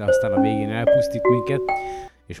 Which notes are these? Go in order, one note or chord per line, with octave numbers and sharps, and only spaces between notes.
C5
C#4
D5
F#4
G5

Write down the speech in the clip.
aztán a végén elpusztít minket, és